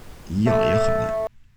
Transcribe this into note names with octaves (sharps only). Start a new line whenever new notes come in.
A3